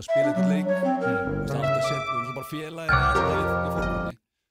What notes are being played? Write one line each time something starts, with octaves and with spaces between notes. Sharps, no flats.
E5
D4
F#3
C#5
C4
A#4
G1
C#3
E5
D6
C2 C3 C#5 F#5 G5 D6 F6
F2 G4 A#4 C#5
G1 D#5